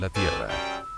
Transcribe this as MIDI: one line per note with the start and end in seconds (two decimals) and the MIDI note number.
0.15 0.40 57
0.15 0.40 60
0.15 0.40 69
0.15 0.40 71
0.15 0.40 74
0.15 0.40 80
0.49 0.78 42
0.49 0.78 55
0.49 0.78 79